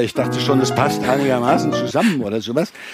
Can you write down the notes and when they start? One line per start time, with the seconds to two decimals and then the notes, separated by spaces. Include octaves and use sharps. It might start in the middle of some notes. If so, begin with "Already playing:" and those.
Already playing: F4
0.15 B2 A#3 D#4
0.49 F#4
0.59 G#4
0.71 F5
0.81 D#3 G#3 B3 F#5
1.47 B2 F#3 A#3 D#4 F5
1.72 D5